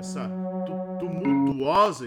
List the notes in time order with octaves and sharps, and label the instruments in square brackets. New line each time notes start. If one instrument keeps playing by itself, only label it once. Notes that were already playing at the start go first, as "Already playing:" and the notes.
Already playing: [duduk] F#3
[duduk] C#3 [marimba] C#4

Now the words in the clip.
essa tumultuosa